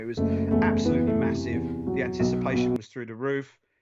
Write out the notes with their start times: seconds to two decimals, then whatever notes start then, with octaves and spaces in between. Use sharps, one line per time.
0.17 F#1 A3
0.51 E2 A3
0.85 E3 B3
1.07 A3
1.19 C3
1.52 E2
1.87 F#3
2.20 B1
2.54 B2